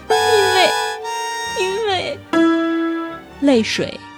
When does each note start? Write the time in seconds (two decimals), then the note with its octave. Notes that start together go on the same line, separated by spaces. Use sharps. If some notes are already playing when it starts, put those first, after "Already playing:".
0.10 A4 B4 F#5 G#5 A5
1.04 A#4 A#5
2.33 E4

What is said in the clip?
因为，因为，泪水